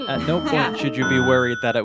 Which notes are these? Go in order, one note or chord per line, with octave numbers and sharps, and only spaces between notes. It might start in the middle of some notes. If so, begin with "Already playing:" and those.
Already playing: E6
E2
D#4
A3
D#4
F#2 F#6